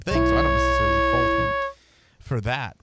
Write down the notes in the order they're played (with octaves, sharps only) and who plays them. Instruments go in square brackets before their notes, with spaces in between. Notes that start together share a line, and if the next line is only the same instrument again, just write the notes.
[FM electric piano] B1 E4 [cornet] C#5